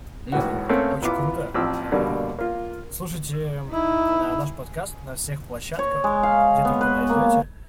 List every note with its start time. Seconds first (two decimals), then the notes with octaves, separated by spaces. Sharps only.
0.32 G#1 A2 E3 F#4
0.69 A3 A#3 C4 C#4
1.02 A1 B3 E4 F4 D6
1.54 A1 F3 C4 E6
1.92 B2 D3 G3 A#3
2.39 A#3 F4
3.71 D#4 E4
5.79 C#5
6.04 G#3
6.23 F5
6.65 B3
6.81 B4
7.09 A#3